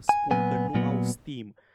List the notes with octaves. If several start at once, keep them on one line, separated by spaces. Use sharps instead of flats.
G#5
A#2 F#3 B3 G#5
A#2 F#3 B3